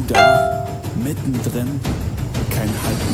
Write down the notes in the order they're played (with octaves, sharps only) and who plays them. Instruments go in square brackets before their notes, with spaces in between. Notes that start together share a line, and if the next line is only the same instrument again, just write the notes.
[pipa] G4 E5 F5